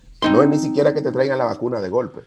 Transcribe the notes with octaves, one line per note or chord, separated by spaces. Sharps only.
C4 D#4 C6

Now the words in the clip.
no es ni siquiera que te traigan la vacuna de golpe.